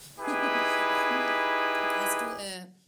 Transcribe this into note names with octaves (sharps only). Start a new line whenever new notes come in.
D#4 E4 G4 G#4 B4